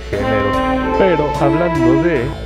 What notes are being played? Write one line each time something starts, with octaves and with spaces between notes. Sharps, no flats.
C4
A4
E4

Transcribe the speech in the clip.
género. Pero hablando de,